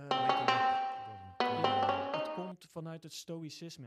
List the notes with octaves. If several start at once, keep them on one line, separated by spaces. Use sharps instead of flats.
C4
C#4
C4
B3
C4
D4
C#4
D#4